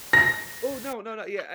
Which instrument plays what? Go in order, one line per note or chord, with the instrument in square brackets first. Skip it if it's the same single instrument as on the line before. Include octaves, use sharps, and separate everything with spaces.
[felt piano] A#6